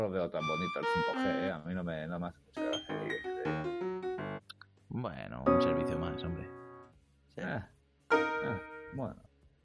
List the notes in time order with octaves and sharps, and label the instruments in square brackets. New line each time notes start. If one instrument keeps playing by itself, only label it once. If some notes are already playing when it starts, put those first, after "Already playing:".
[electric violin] D6
A#4
C4
[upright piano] D#4
G7
G#1
A#6
F#4
D#2
F4
F#3
F#4
G1
[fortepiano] B2 C#4 D#6
D#4 A#4 F6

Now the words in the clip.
lo veo tan bonito el 5G, ¿eh? a mí no me, no me hace mucha gracia que, que te diga. Bueno, un servicio más, hombre. Sí. Ah, ah, bueno,